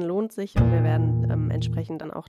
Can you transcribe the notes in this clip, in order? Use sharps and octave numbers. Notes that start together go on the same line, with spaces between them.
E2 A#2